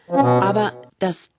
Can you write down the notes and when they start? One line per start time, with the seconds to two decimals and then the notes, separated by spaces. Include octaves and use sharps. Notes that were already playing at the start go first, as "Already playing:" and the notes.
0.11 F3
0.16 C#4
0.21 B2